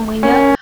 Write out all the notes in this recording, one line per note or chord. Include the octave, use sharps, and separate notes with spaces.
A#3 C#4